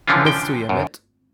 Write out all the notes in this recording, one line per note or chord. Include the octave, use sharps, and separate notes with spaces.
D3 E3 F3 C#4 D4 F4
G5
F#2